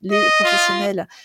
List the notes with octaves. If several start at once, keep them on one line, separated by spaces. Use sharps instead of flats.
D#5
F4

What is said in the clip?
les professionnels